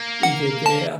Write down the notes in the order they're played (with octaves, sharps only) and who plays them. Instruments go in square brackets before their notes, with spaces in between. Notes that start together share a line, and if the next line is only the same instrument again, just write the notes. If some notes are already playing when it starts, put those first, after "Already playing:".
Already playing: [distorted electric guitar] A#3
[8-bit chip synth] F#5
A5